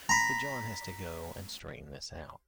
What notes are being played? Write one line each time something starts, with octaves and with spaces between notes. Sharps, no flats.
A#5 B5